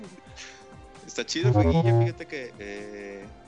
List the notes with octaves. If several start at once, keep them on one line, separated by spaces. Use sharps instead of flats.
B2
G#2
E2
E3
A#2